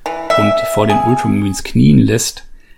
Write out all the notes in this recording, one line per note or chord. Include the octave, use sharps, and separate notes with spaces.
E3
E5
G#4